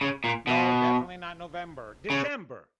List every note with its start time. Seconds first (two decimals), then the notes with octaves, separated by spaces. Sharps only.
0.01 C#3
0.24 A#2
0.47 B2
2.10 C#3